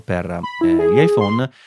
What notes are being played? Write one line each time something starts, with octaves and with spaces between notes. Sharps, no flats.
B5
E4
G#4
C6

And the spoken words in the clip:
per eh, gli iPhone